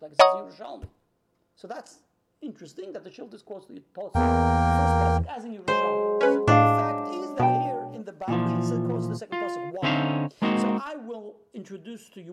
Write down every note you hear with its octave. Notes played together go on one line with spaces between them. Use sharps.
C#5 D#5 F#5 A#5 C#6 D#6
E2 A#3 A#4 G5
F#3 G#3 C5
C#4 B4
A2 D4 D5 D#5 F5
B2 G5 A5
A#2 E3 F3
F4
D3 C4 C#4 D#4 E5 F5
G#3 A#3 C4 D#4 F#4